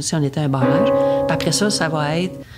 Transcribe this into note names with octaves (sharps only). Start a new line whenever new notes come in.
C#3 C4 C#4 D#4 B4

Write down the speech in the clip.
si on était un barrage. Puis après ça, ça va être